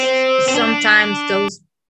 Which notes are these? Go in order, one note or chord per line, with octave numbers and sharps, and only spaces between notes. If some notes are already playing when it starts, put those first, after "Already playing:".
Already playing: C4
C4
D4